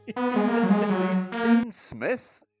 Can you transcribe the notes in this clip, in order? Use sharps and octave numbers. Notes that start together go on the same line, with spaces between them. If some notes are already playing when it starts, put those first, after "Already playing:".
B3
G#3
A#3
F#3
G#3
F#3
A#3